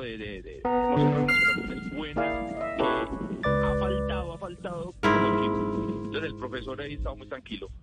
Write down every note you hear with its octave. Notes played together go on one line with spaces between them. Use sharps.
B3 A#5
D3
F6 C7
A#3 E4 G#4 D5 F5
D#5 E5
C#4 E4 G4 A4 B4 C#5
C#2 B4 D5 D6 A6
G#2 E4 A#4